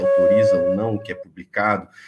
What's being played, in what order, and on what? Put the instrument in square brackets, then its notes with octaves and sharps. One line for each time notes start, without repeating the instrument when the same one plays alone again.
[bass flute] C#5